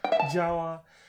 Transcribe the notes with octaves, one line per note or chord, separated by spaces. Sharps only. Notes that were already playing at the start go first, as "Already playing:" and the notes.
G5
E5
A5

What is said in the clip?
działa,